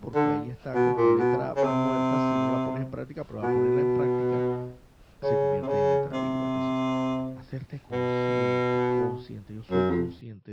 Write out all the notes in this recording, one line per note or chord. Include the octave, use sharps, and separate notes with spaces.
D3
B2
A#2
B2
C#3
C3
B2
C#3
C3
C#3
C3
B2
F#2
F2